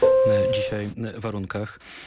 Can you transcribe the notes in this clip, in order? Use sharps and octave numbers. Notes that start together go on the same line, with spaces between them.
C5